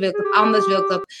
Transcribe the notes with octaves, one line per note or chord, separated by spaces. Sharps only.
G#4
G4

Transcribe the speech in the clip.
Wil ik dat anders? Wil ik dat...